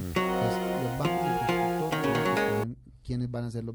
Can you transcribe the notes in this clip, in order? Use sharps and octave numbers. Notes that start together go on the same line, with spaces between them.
F#3 C4 F4 A#4 D#5 F#5
F3 F#4 A#4 F5 G#5
F3
D#3 A#3 C#4 F#4 A#4 C#5
C#3
D#3
F#3
G#3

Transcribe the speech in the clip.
Mm. Entonces, los bancos y el constructor son los que escogen quiénes van a ser los